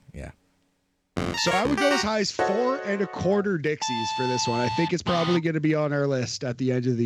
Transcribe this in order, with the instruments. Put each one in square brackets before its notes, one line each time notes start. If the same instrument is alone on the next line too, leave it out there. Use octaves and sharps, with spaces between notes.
[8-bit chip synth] G1 F2
A5 A#5
A#4 C#5
C#2
G4 F#5
F#4 G4 A#5
[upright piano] F#4 A4 C5 C#5 D#5 F#5
[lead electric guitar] F#2 A5
C3 B3